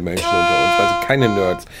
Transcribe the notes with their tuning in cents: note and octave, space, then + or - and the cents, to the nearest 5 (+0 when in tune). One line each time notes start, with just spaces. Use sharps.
F4 -15
F4 -5